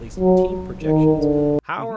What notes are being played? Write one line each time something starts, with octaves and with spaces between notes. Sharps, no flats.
F#3
D#3
D3